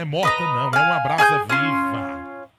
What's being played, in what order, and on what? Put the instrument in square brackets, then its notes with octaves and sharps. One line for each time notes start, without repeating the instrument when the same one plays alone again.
[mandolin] B4 D#5 A#5
F5 G#5
G#4 G#5 F6 G6
C#4 F4 C6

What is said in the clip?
é morta, não, é uma brasa viva